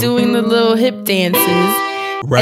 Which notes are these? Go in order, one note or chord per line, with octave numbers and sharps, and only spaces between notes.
G#3
E4 G4 B4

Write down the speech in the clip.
doing the little hip dances Right.